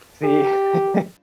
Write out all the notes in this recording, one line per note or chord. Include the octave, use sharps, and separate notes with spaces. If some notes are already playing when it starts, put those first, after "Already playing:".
G4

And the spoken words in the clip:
Sí.